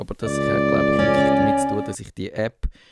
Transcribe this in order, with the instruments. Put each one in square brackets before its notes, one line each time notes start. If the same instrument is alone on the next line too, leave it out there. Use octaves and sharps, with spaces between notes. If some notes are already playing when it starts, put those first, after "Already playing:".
[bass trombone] C#2 [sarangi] D5
[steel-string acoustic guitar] C#4